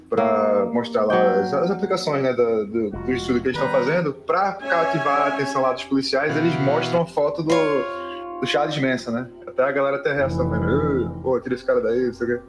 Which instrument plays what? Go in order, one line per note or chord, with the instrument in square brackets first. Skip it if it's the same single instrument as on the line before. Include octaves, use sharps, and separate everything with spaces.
[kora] A#3
F#3 G5
[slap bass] F1 G#3 [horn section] F4 F#4
[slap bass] D#3 B3 [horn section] G3 [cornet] B4 [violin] A#5
[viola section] C#4 C#5 E5 G#5
[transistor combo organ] B2 E3 F#4 F5
[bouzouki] F4 C#5
[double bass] F1 E3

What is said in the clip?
Pra mostrar lá as, as aplicações, né? Do, do, do estudo que eles estão fazendo. Pra cativar a atenção lá dos policiais, eles mostram a foto do, do Charles Manson, né? Até a galera tem reação, falando, pô, tira esse cara daí, isso aqui.